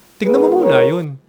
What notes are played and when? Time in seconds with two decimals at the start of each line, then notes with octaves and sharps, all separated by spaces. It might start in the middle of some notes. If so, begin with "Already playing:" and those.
0.24 E2 D#3 G#3 B3 G#4 B4
0.60 A#4 C#5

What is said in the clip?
Tignan mo muna 'yun.